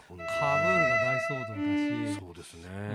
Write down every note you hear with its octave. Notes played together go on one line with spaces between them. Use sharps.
E5
D4